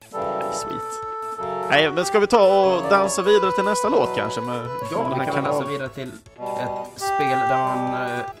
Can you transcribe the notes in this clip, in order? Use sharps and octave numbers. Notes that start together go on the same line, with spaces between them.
F#2 C#3 E3 G3 A4
F#2 C#3 F#3 A4
F#4
G4
A4
B4
F#2 C#3 F#3 C#5
D5
D5
C#5
B4
E2 B2 F#3
A4
B4
C#5
E4
A2 E3 G3 G4
F#4
C#5
C#5
B2 G3
G4
B2 G3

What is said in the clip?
Nej, sweet. Nej, men ska vi ta och dansa vidare till nästa låt kanske? Med, Ja, vi kan väl kanal- vidare till ett spel där man eh,